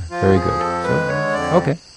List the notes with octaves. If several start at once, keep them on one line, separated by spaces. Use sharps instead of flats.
F3 F4
F3 G#4
F2 A4
G#3 B4
D3 C#5
F2 D5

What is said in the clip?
Very good. So, okay.